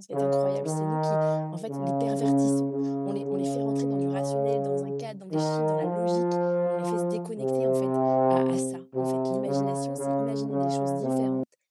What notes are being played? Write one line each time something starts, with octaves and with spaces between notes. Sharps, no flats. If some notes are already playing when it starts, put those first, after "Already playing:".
C#3
D#3
C#3
C#3
C#3
C#3
D#3
F3
C3
C3
C#3
C#3
C#3
C3